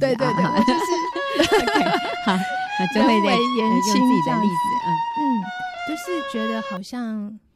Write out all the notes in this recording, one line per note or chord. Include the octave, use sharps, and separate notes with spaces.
B5
C#5
F5
F#5
G#5
B5
C#6
B5
B5
A#5
A#5
F#5
F5
C#5
C#5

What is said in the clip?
对对对，我就是好，就会在用自己的例子，嗯嗯，就是觉得好像